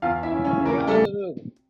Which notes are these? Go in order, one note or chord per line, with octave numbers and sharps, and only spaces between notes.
E2 F4 F5
E4 E5
C#4
C#4 C#5
C#3
A#3 A#4
G3 A3 A4